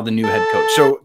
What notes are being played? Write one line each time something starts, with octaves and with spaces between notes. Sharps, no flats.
A4